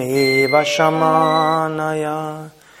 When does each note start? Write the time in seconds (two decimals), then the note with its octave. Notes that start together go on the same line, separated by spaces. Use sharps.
0.16 C7
0.54 D5 C#6
0.93 C4 G5
1.23 B6